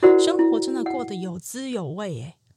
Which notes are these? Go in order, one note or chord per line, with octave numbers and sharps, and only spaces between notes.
E4 F#4 A#4 C5 D5 F#5
E4
F#5